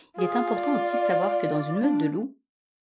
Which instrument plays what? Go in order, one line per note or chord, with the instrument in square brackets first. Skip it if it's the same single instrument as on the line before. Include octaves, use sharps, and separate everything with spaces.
[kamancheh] F4 [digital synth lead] G#4
[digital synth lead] D5
D4